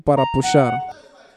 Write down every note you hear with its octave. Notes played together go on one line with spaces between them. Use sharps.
A#5
F#5